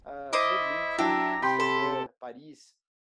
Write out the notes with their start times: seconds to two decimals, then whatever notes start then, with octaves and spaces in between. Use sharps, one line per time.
0.33 E4 C5 D#5 D6
0.99 F#3 D4 E4 G4 A#5
1.42 C3 G5 B5 C6
1.60 A4 C6